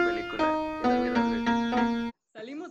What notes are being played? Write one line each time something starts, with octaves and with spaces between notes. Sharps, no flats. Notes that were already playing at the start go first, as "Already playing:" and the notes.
Already playing: F4
D#4
B3
A#3
A#3
B3
A#3